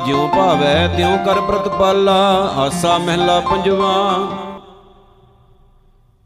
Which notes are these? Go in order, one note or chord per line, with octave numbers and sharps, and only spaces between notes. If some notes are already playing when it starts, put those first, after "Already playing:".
Already playing: C6
F4 C6
C4 A5
F3 G5
F2
F4
G5
G3 F5
G3 C6
D5 C6
F4 C6
G3
G3
D2
D2
F3
D3 A5
D2
G5
D2
C6
G3 A5
D5
C6
F4
C4 D6
G3